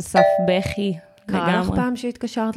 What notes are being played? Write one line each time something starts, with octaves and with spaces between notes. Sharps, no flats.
D5 E5 G5